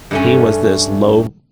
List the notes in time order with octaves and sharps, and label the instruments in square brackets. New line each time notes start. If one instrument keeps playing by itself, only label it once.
[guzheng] G2 A3 C#4